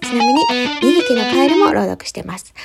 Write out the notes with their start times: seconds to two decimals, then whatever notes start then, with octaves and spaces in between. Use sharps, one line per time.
0.03 B3
0.20 G#5
0.37 A#5
0.49 B3
0.66 D4
0.82 F4
1.00 B4
1.16 B3
1.33 F4
1.49 D#4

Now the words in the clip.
ちなみに、2匹のカエルも朗読してます。